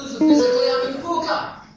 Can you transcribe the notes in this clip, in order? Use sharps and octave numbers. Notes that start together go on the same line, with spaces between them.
D#4
D4
B4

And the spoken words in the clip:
loser physically. I mean, the poor guy.